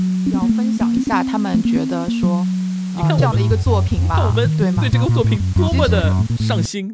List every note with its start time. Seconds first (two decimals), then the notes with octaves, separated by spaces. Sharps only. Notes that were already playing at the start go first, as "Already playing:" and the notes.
Already playing: F#3
0.26 C#4
0.34 C4
0.42 A#3
0.49 A3
0.81 A#3
0.97 C4
1.07 C#4
1.12 C4
1.54 A3
1.65 A#3
1.75 C4
2.08 A#3
2.23 F#3
3.03 D#3
3.18 C3
3.34 A2
3.50 F#2
3.66 F#2
3.91 F#2
3.97 F2
4.13 F#2
4.30 A2
4.45 D#3
4.61 F#3
4.76 A2
4.93 A#2
5.09 A#2
5.24 A2
5.40 F#2
5.56 F#2
5.72 F2
5.88 F2
6.03 F#2
6.19 A2
6.30 A#2
6.40 A2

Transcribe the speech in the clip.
要分享一下他们觉得说，呃你看我这样的一个作品吧，你看我们对吗？对这个作品多么的上心。